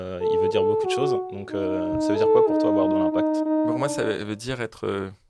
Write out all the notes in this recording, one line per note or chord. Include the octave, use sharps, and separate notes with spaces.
A4
A4
F#4
D#4
A4
D#4
D#4
D#4
D4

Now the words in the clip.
il veut dire beaucoup de choses. Donc ça veut dire quoi pour toi avoir de l'impact? Pour moi, ça veut dire être